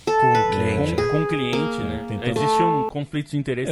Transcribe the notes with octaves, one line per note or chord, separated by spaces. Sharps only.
A4
B4
G#4
A#3
A3